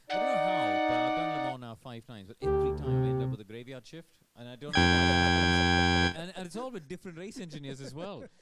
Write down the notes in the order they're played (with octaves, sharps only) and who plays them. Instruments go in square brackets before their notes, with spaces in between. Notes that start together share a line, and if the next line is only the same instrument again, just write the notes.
[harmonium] D#4 D5 [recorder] F#5
[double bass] D2 [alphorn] G4
[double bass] C3 [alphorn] G4
[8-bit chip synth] F2 G5 G#6